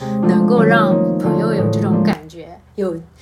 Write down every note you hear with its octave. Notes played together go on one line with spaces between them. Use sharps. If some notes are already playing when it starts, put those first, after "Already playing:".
Already playing: C3 G#3 C4
F3 A3 D4 F4
D#3 F#3 A#3 C#4
F3 A#3 D#4
D3 F3 A3 C#4 F4
A2 E3 G#3
F3 A#3 D4 F4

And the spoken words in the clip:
能够让朋友有这种感觉，有